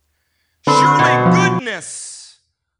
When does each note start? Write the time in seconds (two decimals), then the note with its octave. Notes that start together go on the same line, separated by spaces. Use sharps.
0.67 D3 C4 B4
0.99 B2
1.26 F3